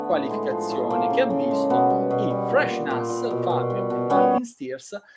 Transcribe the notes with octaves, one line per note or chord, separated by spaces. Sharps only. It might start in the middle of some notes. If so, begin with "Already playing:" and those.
Already playing: D3 A3 B3
A2
G#3
F3
A2
F3 A#3
C#3
C#3
G#3
B2 B3
G3
B2
G3
A#2
A#2
A#2
A#2
B2
B2
G3
B2
G3 B3 C#4